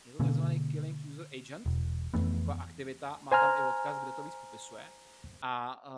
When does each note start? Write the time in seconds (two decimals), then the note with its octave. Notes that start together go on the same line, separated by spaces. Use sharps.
0.20 B2 D3 A#3 C#4
1.66 E1
2.14 F2 E3 A3 B3
3.32 C5 G#5 A#5 F6